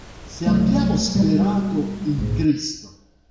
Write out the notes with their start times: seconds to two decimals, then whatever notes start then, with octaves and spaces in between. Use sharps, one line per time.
0.46 C2 F#3 A3
1.15 B2 G3 G#3
2.18 A#1 G#2